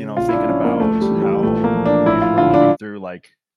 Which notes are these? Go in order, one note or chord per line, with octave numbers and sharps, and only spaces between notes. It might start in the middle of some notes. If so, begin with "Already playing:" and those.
Already playing: C#3
A#1 F4
E4
D4
F3 C#4
A#3
D2 A3
G3
E3
G3
A#1 A3
A#3
F3
D4
A1 E4
F4
D3 F4
D4